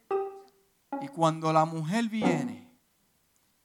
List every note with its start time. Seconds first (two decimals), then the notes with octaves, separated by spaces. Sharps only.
0.11 G4 G5 D#6 E7
0.92 C#4
2.22 E3 F#3 B3 C#4 F4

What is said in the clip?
Y cuando la mujer viene